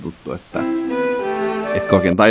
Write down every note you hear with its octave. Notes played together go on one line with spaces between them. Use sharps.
C4 E4
B3 B4
A3 G4
D5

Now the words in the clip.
tuttu, että, että korkeintaan